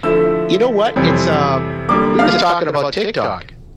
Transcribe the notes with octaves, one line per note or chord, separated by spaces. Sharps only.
D3 F3 A3 E4 E6
F2 C3 E3 G3 C4
D3 G3 A#3 D6
F5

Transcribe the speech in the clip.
You know what? It's uh, we were just talking about TikTok.